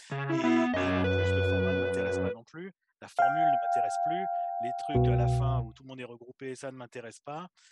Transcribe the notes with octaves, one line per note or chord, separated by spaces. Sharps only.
C#3
E4
B3 E4
F#2 C#4 D#5
B4
F5 G5
C2 B2